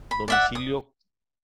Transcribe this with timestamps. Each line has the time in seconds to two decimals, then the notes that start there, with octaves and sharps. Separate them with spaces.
0.11 B5
0.28 D5 E5 F#5
0.55 D#6